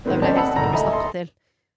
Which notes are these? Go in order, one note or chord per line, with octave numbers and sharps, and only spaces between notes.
C3 D#3 A3 B3 C4
C4 C#4 D5 D#5 A5
F#5 A5 B5 E6
C#2 A2 D#3 A#5 A#6
D#5 E5 G#5 A#5 B5
A4 C6